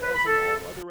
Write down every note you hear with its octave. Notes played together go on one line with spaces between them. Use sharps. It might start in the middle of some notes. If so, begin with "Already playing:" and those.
B4
B5
A4